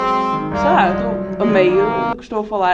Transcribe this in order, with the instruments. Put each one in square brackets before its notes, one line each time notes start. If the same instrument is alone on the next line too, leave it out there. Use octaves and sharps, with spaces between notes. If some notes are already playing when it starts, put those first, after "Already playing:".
Already playing: [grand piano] F#3 G#3 [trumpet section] C4
[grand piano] G#3
D#3
[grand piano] C2 [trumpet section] A#3
[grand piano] F3
[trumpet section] G#3
[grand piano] C2
F#3
F#3
[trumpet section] G#3
[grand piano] D#3
[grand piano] D#3 [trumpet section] A#3
[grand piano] C3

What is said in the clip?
Sei lá, eu estou a meio do que estou a falar.